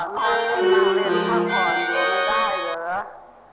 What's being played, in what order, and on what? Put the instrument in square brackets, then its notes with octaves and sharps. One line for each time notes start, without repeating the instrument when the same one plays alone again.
[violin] A#4 F5 [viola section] G5
[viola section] G3 F#4 [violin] F#6
[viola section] F3 G#3 A#4
[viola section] A#4 F#5 G5 [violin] D6 C7
[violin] C#5 D#5